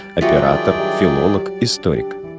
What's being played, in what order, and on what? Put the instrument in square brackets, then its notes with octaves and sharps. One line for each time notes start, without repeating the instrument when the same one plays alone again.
[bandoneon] D#3 F#3 [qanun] F4 F#4 [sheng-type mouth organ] G#4 D5 G5 [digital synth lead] E5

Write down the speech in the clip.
оператор, филолог, историк.